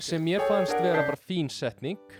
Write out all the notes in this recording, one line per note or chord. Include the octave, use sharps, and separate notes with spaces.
G#4 A4 C#5 G5 G#5
D4 G#4 A#4 F#5
C#3 D5 A5 G6 B6 C7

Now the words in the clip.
sem mér fannst vera bara fín setning.